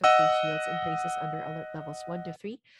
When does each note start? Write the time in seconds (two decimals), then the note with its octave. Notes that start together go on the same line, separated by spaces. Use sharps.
0.04 D#5 F#5 E6